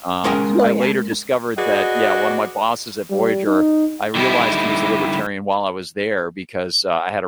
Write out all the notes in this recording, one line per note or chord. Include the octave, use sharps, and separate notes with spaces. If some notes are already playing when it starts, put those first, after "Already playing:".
G#3 C#4 A#4 D#5 G5
F#4 G#4 B4 D5 D#5 F#5
G3
D#4
D3 F#3 G3 D#4 E4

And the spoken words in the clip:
Uh, Oh, I yeah. later discovered that, yeah, one of my bosses at Voyager, I realized he was a libertarian while I was there because uh, I had a